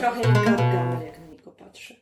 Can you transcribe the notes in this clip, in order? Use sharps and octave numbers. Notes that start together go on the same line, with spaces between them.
B2
G#3
A#3
B2